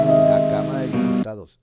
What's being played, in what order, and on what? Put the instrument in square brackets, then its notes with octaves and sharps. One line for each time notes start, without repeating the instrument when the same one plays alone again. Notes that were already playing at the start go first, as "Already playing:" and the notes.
Already playing: [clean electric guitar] C3 D#3 G#3 [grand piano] E5
[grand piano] D#5
[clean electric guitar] B2 G3 A#3